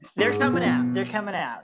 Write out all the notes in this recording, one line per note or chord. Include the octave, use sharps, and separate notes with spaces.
G#2
G#2
B2
F3
B2